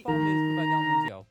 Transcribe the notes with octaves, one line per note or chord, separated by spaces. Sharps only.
D#3 A#5